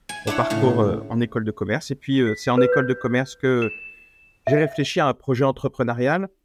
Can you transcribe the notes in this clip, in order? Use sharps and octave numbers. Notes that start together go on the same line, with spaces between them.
G#5
D4 E4 C#5 F#5
A2 C#3
B6
B4
G6
E7
E5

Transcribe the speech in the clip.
mon, parcours en école de commerce. Et puis, c'est en école de commerce que j'ai réfléchi à un projet entrepreneurial.